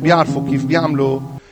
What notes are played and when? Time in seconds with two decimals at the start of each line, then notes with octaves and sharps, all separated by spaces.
0.02 D#3
0.05 E3
0.27 C#3
0.48 C3